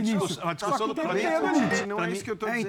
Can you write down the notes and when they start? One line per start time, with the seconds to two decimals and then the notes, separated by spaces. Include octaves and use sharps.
1.07 A#3 C5
1.24 F5 G5
1.42 D4 F#5 G#5 A#5
1.55 G#1 E5 F#5
1.71 G3 A#4 C5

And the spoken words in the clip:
discussão- a discussão do- um ali. Tite, não é isso que eu tô É, dizendo.